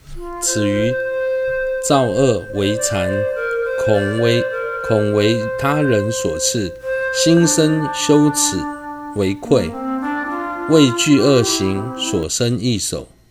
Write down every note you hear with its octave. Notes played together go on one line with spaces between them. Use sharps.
F4
C5
C5
D5
C5
D5
C5
A#4
C5
D5
C5
A#4
C5
C5
C5
D4
A#3
C4
D4
E4
F4
G4
E4
C4
E4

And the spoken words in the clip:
此于造恶为禅，恐为恐为他人所赐。心生羞耻为愧，畏惧恶行所生异手，